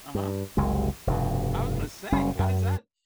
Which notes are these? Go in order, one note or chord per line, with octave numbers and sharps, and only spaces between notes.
G2
F#1 C2 C3 G#3
F1 G2 B2
F#1 G3 C#4
F#2